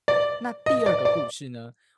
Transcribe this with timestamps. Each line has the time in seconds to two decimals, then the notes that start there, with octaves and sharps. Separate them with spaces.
0.08 D5
0.66 D#5
0.86 D5
1.05 D5